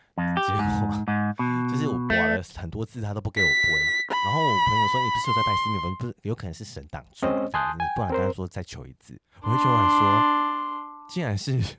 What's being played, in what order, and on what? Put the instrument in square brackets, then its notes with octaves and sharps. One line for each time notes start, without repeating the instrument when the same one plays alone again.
[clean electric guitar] F2
G4
G#2
G#2
B2
A3
[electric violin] B6
B5
C6
[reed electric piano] G#3 C4 C#4 C5 D#5
G#5 A5 C6 D#6 F#6 G6
G5 G#5
C4 A#4 C5
[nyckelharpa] D4 C6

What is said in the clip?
结果就是我拔了很多次，他都不给我杯。然后我朋友说：“你不是有在拜四面佛？不是有可能是神挡住了这样子？你不然刚才说再求一次。”我就求完说：“竟然是